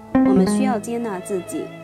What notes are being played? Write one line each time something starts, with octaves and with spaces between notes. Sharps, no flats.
C4
C4
F#3
G#3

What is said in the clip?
我们需要接纳自己，